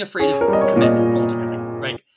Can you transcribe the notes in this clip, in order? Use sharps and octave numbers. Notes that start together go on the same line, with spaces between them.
C#4 G#4
A#4
G3
D#5
C#5
A#2
D#5